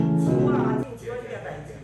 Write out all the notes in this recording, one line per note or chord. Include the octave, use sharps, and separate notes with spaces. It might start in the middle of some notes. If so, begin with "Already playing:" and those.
Already playing: C#3 E3 A3 C#4
C#2 B2 G#3